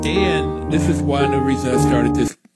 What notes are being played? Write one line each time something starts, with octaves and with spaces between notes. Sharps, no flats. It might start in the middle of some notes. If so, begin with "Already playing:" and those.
Already playing: D#2 D#3 D#4
G4
F2 D3
G#4
D#2 D3 G#4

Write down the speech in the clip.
And this is of the reasons I started this